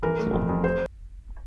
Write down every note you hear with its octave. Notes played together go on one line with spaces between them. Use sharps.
E3 A#4
A3
F2
F2
C5